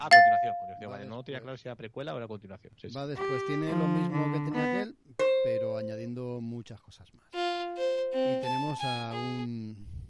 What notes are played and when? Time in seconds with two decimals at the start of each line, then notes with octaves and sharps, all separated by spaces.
0.11 F5 A6
3.16 G4
3.67 F3
4.12 D3
4.54 B3
5.19 C5
7.34 F4
7.77 C5
8.13 C4
8.44 A5
8.79 G#5
9.13 G#4